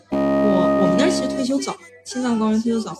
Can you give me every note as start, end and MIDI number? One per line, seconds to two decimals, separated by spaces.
0.12 1.50 37
0.12 1.42 75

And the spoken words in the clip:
我我们那儿其实退休早，青藏高原退休早。